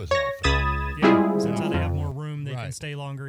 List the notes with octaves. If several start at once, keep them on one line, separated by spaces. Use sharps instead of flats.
C#5 A#6
C#2 B5 D#6 G#6 A6 E7
G3 G#3 C4 E4 F4 G#4
F2